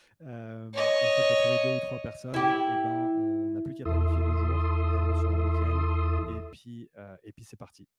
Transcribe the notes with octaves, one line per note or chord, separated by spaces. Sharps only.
C#5 D#5
E4 G4
E2 E4 A4 E5 C6 D#6